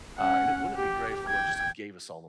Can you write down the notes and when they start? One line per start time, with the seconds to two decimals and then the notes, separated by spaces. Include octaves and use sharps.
0.18 C#4 F#5
0.75 G4
1.27 G5 G#6